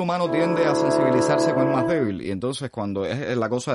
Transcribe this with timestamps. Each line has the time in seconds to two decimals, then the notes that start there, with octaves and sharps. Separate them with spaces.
0.25 D2 E4